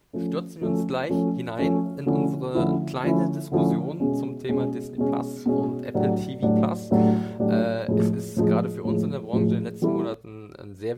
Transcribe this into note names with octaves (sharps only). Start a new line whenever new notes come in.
F3 A3 C#4
F3 A3 C#4
F3 A3 C#4
F3 A3 C#4
D3 F3 A3 C#4 E4
D3 F3 A3 C#4 E4
D3 F3 A3 C#4 E4
D3 F3 A3 C#4 E4
B2 G#3 C#4
B2 G#3 C#4
B2 G#3 C#4
B2 G#3 C#4
A2 F#3 A3 D4 G4
A2 F#3 A3 D4 G4
A2 F#3 A3 D4 G4
A2 F#3 A3 D4 G4
A2 F3 G#3
A2 F3 G#3
A2 F3 G#3
A2 F3 G#3
E3 G3 B3 E4 A4